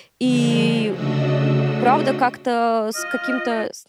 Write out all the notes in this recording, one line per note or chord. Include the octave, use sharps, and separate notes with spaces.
D3 F3 G#3
C#3 A3 D4 F#4 D#5 E6
F4 D#5 F6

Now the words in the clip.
И правда, как-то с каким-то,